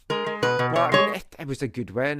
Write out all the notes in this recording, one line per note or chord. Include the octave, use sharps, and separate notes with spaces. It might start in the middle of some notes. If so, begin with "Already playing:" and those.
G#3 A#4
G#3
B2 B4
B2
B2 C#5
G#3 C#5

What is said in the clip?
But I mean, it, it was a good win.